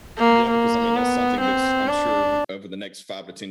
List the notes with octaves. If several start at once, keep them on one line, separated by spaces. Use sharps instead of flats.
A#3
A#3
B3
C4
D4